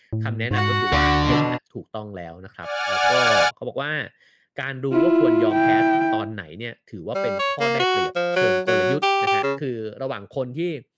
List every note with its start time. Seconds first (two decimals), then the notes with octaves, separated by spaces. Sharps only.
0.13 A2
0.51 G#2 F#4 F#5
0.92 D2 D3
1.25 B2 D4
2.61 D5 F#5 G#5 F6
4.92 E4 F4
5.54 E4 G5
7.15 G3
7.39 C#5
7.60 A#3
7.80 F#4
8.16 F3
8.36 F#3
8.67 F#3
9.02 G4
9.27 G4
9.43 C#3